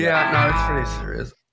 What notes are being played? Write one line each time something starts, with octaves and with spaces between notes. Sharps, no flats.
C3 F3 E4
A#2 D#3 B3 D4
G#1 E3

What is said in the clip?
Yeah, no, it's pretty serious.